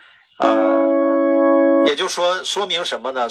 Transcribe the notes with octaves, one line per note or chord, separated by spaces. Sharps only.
C#4 E4 C#5